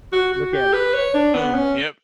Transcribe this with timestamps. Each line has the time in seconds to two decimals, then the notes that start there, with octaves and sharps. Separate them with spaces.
0.12 F#4
0.33 F#4
0.53 G4
0.73 B4
0.94 C#5
1.14 D4
1.34 B3
1.54 C#4